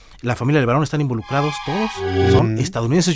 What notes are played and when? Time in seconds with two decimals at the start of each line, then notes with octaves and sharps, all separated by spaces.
1.17 G#5 C6 D6
1.56 G5 G#5 A#5 B5 C#6 D#6
1.91 F#2 G4 F#5 G#6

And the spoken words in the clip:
la familia del varón están involucrados todos, son estadounidenses.